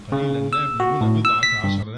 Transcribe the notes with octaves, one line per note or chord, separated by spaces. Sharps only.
C#3
E6
F#4
A2
E6
B6
G2